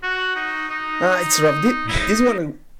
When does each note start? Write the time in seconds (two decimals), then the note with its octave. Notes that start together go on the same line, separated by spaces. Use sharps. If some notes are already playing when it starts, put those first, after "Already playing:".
0.03 F#4
0.36 D#4
0.69 D#4
1.89 E4
1.99 D#4